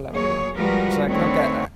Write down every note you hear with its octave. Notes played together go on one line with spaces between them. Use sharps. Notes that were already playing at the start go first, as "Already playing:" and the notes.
F#3 A#3 G#4 C#5
F3 G3 G#3 F#4 A#4 B4
D3 D#3 A3 C4 B4 C#5